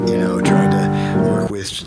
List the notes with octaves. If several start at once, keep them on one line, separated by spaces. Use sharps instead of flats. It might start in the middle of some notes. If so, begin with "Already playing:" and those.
Already playing: A#2 F#3 A#3 D4
G2 D3 G3 D4
A2 F#3 A#3